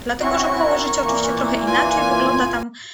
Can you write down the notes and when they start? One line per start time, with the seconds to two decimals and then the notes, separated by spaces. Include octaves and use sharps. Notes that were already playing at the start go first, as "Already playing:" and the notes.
0.20 C4 C#4 E4 F#4 C#6
0.64 A#4
1.03 A#2 E3 A#3
1.67 F4 G#5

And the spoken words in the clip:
Dlatego, że koło życia oczywiście trochę inaczej wygląda, tam